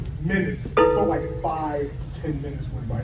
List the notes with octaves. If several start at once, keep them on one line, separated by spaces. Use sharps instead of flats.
D#4 E4 A4 B4 D#6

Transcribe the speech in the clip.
minutes. It felt like five, ten minutes went by.